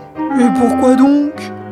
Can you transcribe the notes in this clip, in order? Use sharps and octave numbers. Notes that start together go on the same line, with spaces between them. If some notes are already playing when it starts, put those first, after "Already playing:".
D#4
C#4
C4